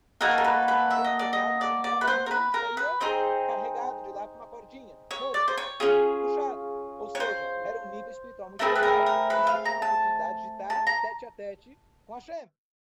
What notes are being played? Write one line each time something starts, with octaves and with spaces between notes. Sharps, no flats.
A#3 D#4 F#4 A4 A#4
A#4
B4
B4
E5
D#5
D5
D#5
D5
D5
B4
C5
A#4
B4
A#4
B4
C4 D#4 G#4 C5
C#5
D5
C5
C#5
C#4 F4 G#4
C#5
C5
A3 C4 E4 G#4 A#4
B4
A#4
A#4
B4
F5
A#5
A5
A5
A#5